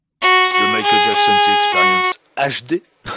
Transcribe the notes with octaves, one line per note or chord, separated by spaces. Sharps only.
F#4
F#4
G#4
G#4
F#4